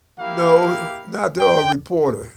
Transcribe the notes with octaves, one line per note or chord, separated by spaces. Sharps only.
A#3 E4 G4 F5
G5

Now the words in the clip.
No, not the uh, reporter.